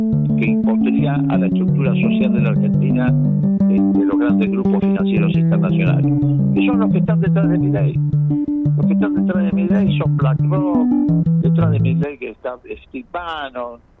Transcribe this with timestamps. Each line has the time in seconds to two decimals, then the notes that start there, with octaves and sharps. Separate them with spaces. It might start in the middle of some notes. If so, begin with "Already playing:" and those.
Already playing: A3
0.12 D3
0.29 A3
0.47 A3
0.64 A3
0.81 C#4
0.98 D3
1.16 C#4
1.34 F#3
1.52 F#3
1.68 D3
1.86 F#3
2.03 A3
2.20 G3
2.38 D3
2.56 G3
2.74 D3
2.90 B3
3.08 D3
3.25 G3
3.43 G3
3.60 G3
3.77 D4
3.95 D4
4.13 D4
4.29 G3
4.47 G3
4.65 G3
4.82 G3
4.99 G3
5.17 E3
5.34 E3
5.52 G3
5.69 E3
5.86 C#3
6.03 D4
6.22 C#3
6.39 G3
6.56 D4
6.73 G3
6.90 E3
7.08 E3
7.26 E3
7.43 D4
7.60 C#3
7.78 D3
7.95 D3
8.13 D3
8.30 D4
8.48 D4
8.65 D3
8.83 G3
9.01 D4
9.17 G3
9.34 G3
9.52 G3
9.70 G3
9.87 D3
10.05 D3
10.21 D3
10.39 D3
10.57 D4
10.75 B3
10.91 D4
11.08 E3
11.26 E3
11.44 E3
11.61 A2
11.79 E3